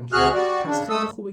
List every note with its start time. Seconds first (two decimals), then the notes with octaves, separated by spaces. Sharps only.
0.13 D2 C3 F#4 G#4 F6 F#6
0.34 G3 F#4 D5
0.66 C#3 D4
0.90 G#3 A3 A4 D#6 E6